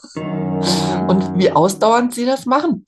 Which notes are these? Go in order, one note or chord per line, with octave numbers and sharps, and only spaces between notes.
F#2 D#3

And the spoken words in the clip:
Mhm. und wie ausdauernd sie das machen.